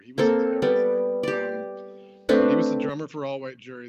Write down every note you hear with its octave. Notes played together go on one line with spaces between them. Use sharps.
A#3 C4 A4
G3 B3 D5
G4 D5
A3 C4 D4 B4